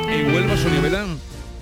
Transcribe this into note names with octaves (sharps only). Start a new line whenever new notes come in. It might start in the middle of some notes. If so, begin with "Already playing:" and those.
Already playing: E2 A4
A3
C3 G4
E3
E2 F#4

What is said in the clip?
En Huelva, Sonia Belán.